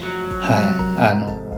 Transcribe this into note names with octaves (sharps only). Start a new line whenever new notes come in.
F#3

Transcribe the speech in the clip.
はい。あの